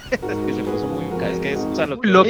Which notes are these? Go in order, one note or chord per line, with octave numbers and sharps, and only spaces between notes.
G#2 F#4 A#4
B3
F#4 G#4 B4
F3
F2 F#4 A#4
G#3
F2 D#4 F#4